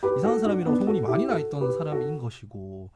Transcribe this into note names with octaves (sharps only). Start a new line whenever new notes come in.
G4 B4
F#4 A4
D4 F#4
B3 D4
F#4 A4
E4 G4
F#4 A4
G4 B4
F#4 A4